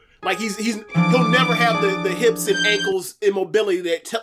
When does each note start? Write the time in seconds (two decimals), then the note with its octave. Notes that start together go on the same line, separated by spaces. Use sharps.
0.23 G#4
0.94 E3 F3 D4 D6
1.74 D4 G#4 D5
2.52 G6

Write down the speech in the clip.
Like he's he's he'll never have the the hips and ankles and mobility that T-